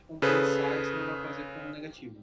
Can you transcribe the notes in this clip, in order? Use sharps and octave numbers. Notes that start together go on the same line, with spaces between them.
C#3 G#4 A4 B4 C5